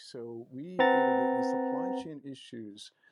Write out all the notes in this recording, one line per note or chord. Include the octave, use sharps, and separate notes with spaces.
C4 B4 F#5 A#5 A6